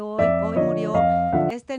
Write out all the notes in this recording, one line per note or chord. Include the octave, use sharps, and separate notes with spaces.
F2 D5 E5
D3 F3 C#5 D#5
F2 D#5 F5
D3 F3 E5 F#5